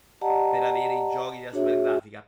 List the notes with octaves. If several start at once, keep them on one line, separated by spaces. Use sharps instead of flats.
G4 D5 D#5 F#5 A5 A#5
D4 F#4 G#4 C#5 E5